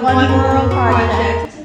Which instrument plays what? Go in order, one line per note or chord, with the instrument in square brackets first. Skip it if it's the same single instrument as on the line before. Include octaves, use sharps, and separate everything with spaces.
[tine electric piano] F#2 [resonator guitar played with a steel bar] G#3
[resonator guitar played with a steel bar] A#4
[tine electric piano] E2
[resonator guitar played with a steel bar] B3
[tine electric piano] G#2
F#2
[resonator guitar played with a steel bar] F#4
[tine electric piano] E2 [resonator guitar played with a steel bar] G#3
[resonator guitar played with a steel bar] A#4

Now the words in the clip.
One World Project